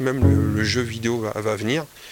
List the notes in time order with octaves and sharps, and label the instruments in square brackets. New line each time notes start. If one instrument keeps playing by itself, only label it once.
[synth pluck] F#2 C#3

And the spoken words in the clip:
Même le, jeu vidéo va, venir.